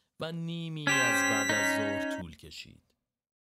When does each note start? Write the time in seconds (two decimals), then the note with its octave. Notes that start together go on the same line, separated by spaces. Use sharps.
0.87 C#4 G4 C5 B6
1.49 C#4 D#4